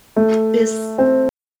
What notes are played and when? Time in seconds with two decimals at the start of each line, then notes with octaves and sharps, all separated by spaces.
0.16 A3
0.98 C4